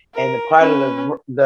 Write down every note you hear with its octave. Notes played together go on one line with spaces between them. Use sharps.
A#4
C#4 B4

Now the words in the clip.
and the part of the the